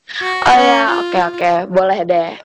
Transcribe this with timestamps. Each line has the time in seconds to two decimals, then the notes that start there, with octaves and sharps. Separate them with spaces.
0.22 F#4
0.56 C#4
0.90 F4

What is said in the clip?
Oh ya, oke oke, boleh deh.